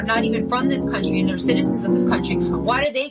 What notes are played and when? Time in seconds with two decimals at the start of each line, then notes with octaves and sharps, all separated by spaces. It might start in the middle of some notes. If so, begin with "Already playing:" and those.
Already playing: D2
0.15 C#3 F#3 A3 D4
0.37 F2
0.58 C3 F3 G#3 C#4
0.80 C#2
1.01 C3 D#3 F#3 A#3
1.22 F2
1.44 C3 D#3 F#3
1.65 A#2
1.87 F#3 B3 D4 F4
2.08 C2
2.30 A#2 F3 A#3
2.51 C#2